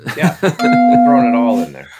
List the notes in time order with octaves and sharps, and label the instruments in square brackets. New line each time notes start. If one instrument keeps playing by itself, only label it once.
[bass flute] B3 [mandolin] F5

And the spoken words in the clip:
Yeah. throwing it all in there.